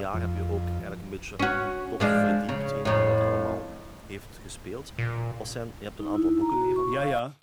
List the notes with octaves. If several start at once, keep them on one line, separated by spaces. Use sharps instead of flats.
F2
C#4 F#4
F3 G#3 D4
C#3
F2 A2
A#2
D#4
E4
A#5
F#4
C#6
F5